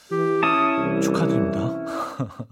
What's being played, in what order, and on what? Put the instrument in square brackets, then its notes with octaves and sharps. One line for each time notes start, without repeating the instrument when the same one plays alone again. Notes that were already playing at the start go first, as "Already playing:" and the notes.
[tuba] E3 [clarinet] G4
[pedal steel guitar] C#4 E4 A5 [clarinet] D#6
[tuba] C2 [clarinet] E3